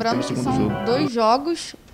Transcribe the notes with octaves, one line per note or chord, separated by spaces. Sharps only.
C#4 D4 F#4 B4 D5 D#5
C#3
D2 A2 C3 G#3 F4
F#4 B4 C#5 E5 F#5 G5
C3 F3 F#3 F#4 G4 D6